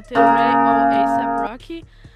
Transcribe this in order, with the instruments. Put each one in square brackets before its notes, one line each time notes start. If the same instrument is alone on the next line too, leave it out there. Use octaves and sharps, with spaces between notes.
[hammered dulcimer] C#3 A#3 G#4